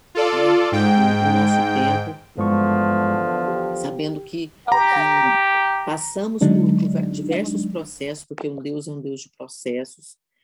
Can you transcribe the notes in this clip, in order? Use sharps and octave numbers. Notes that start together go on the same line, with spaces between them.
F4 A4 D5
G#2 G5
E2 G2 D3 F3 G#3 C#6
G4
G4 A#5
D3 F#3 G#3 D4 D#4